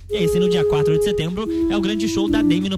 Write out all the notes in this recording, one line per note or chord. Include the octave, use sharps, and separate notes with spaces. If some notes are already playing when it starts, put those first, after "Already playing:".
G#4
E4
D4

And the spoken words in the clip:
E aí, sim, no dia 4 de setembro, é o grande show da Demi no